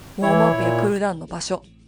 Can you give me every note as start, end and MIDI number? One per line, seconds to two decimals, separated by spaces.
0.22 0.54 52
0.22 0.84 64
0.22 0.84 73
0.54 0.85 46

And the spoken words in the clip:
ウォームアップやクールダウンの場所、